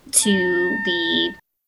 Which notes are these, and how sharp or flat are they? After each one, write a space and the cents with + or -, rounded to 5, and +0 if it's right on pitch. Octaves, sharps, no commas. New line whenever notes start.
A#5 -45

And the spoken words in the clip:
to be